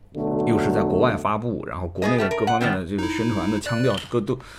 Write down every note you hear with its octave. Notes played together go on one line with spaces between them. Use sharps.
B1 D3 F#3 A3
B3 G#4 D#5
B2 A3 G4
A#4
F#5
D#3 F3 B3 C4
D#4 E4
D5 F#6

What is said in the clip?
又是在国外发布，然后国内的各方面的这个宣传的腔调各都